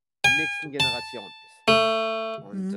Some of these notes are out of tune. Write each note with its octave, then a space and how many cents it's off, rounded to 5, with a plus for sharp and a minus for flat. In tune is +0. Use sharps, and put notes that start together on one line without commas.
G#5 -40
A5 +0
A3 +20